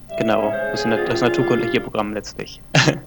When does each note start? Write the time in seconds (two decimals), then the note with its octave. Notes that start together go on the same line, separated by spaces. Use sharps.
0.09 G3 E5
0.23 G#2
0.37 C#4
0.51 C#3 C5
0.66 E2
0.73 G#4
0.81 E2
0.94 G3 F4
1.03 G4
1.10 C#3 F4
1.24 E4
1.38 G3
1.53 G2